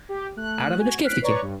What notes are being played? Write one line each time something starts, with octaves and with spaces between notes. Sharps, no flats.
G4
A3 F#6
F#4 G#5
F6 F#6 B6 C7 D7
B4 C#5 D5 A#5 C#6
G2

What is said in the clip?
Άρα δεν το σκέφτηκε.